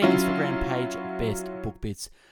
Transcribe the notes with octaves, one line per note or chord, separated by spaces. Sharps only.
F#3 C#4 E4 F4